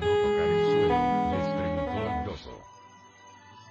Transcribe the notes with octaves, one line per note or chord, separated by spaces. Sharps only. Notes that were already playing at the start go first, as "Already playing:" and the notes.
G#2 G#4
G#3
E3
D4
G#2 B3
G#3
E3 C#4
D4
E2 C#4
B3
G#3 A3
B3